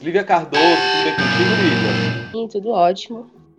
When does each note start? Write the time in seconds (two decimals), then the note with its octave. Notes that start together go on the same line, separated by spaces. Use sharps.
0.55 G4 F#5 A5 G6 G#6
1.18 F#2 A#2 G6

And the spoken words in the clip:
Lívia Cardoso, tudo bem contigo, Lívia? Sim, tudo ótimo